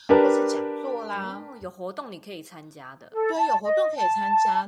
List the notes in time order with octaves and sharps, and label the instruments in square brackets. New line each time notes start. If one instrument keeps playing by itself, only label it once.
[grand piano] D4 G4 A#4 B4 A5
[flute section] A4
A5
D#5
A5